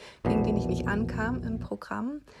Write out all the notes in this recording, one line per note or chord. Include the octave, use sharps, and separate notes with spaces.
A#1 E2 B2